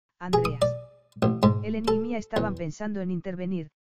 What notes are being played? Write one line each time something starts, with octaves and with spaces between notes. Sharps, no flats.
G#4
D#6
D5
A1
G#2
A4
E2